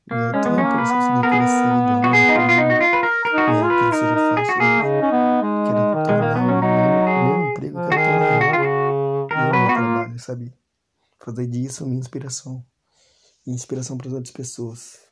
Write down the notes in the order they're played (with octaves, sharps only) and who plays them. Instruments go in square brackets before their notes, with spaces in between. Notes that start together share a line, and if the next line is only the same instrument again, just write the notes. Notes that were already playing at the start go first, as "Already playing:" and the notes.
[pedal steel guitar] A#3
[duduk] G#3 [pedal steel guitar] C#4
[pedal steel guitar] B3
C#4
[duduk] A#3
[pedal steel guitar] B4
[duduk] B3
[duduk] B3 [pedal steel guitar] A#4
[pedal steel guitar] G#4
A#4
F#4
G#4
D#4
F4
F4
D#4
F#4
F4
B4
A#4
A#4
[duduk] D#4
[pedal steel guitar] F#4
G#4
[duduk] F4
[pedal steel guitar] B4
[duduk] D#4 [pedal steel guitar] A#4
[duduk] D#4
[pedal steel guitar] G#4
F#4
[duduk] A#3 [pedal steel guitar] G#4
[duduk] C#3 [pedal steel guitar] D#4
[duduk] C#4
B3
G#3
G#3
D#3
[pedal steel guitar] G#3
[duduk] D#3
[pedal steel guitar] A#3
[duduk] F#3 [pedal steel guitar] B3
[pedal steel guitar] C#4
[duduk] F#3 [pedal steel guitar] D#4
[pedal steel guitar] G#4
[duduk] F3
[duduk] C#3 [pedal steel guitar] F#4
[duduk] D#3 [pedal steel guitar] G#4
[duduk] D#3
[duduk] C#3 [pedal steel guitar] F#4
[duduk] D#3
[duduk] C#3 [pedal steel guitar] F4
[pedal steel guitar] F#4
[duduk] D#3 [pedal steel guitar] A#4
[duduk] F#3 [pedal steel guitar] B4
[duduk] B3 [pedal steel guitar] F#4
[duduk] A#3 [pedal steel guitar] F4